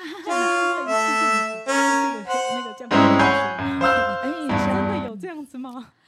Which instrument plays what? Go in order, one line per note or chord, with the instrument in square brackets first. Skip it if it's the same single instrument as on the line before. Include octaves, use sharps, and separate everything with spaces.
[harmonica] F4 C#5
A3 E5
C#4 A#4
C5 F#5
[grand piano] G#2 G3 G#3 C4 C#4 E4
C#5 F#5 G#5 B5 G6 C7
F#2
C5 F5 E6 G6
E2 G2